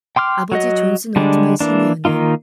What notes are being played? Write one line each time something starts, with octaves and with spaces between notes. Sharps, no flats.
G5 C6 D6 F6
F#3 F#4 D#5
D3 G3 G#3 D4
E3 A#3 D4
D#3 A3 A#3 D#4 F4